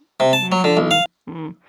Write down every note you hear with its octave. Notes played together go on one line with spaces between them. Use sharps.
C3
A5
F#3
D3
B1
F5